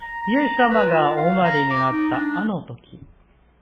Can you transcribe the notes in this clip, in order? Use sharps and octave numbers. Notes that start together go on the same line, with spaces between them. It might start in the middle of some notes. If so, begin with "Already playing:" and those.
A#5
A#5
B4
F4
F5
A#5
D6
D#4
D4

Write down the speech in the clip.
イエス様がお生まれになったあの時、